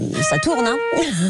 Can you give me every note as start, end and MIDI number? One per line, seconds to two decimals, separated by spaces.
0.15 0.40 75
0.50 1.00 70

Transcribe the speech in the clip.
ça tourne. Hein